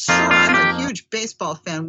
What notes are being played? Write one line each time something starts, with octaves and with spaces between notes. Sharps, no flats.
F2 F3 A#3 D#4 F4
F4
F4
G4